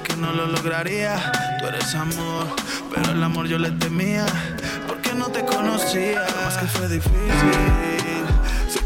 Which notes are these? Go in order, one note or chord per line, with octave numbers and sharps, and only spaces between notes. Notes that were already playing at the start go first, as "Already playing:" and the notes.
D3
C3 F#5 A6
D2 E3 B3 D4
G#2 C#3 A#3
B3 C4 G#4
B4 G5
F3 F#3 D#4 G4 D#5
B3 F4 C#5 F#5
D3 G3 B3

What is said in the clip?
que no lo lograría. Tú eres amor, pero el amor yo le temía. Porque no te conocía. Más que fue difícil. Sé